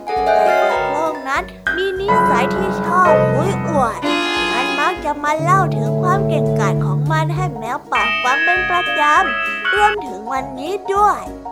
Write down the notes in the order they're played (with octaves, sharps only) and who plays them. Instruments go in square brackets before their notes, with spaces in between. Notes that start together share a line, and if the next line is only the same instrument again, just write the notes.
[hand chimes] G#4 A4 F#5 G#5
D#5 E5 F#5 G#5 F#6 G6
F#4 C#5 F6 A6 C7
G5 D#6
B4 A#5 B5
A6
[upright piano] G6
[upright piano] F#1 F2 [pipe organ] G3 [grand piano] B5
[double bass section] F1 F2 [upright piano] A4 B4 C5 [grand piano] D#5
[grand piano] D4 [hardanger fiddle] F4 G#4
[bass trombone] A2 [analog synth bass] D3
[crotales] D#6 A#6 C#7 D7 E7 G7
G#6 A6 E7
G7
D#6 E6 B6 E7
C#6 F6 F#6 C#7 F#7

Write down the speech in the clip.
แต่เสือโคร่งนั้นมีนิสัยที่ชอบคุยอวดมันมักจะมาเล่าถึงความเก่งกาจของมันให้แมวป่าฟังเป็นประจำรวมถึงวันนี้ด้วย